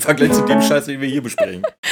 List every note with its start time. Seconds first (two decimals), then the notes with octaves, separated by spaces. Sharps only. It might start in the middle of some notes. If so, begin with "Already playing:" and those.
0.29 G#3 B3
0.50 A3 C#4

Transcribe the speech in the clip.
Vergleich zu dem Scheiß, den wir hier besprechen.